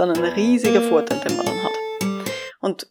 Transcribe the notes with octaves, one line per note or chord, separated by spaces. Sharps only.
E2
A#3
C#4
F4
A4
G3
C5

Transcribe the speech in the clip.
dann ein riesiger Vorteil, den man dann hat. Und